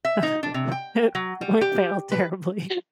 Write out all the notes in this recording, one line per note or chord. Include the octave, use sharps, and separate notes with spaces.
E5
D#4
D4
C3
G5
F#3
G3
G4
B4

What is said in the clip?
it, it failed terribly.